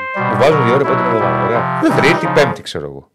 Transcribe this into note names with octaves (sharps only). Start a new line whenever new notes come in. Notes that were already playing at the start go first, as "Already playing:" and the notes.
Already playing: C5
B2 G3
B2 F#3 A#4
B2 F#3 E4
B2 G3
C3 F3
C3 E3 G3 D#4
C#3 F3